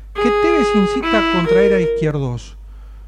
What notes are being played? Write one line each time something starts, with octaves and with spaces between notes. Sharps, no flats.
G#4
E4
A#4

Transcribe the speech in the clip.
que Tevez insista con traer a Izquierdos,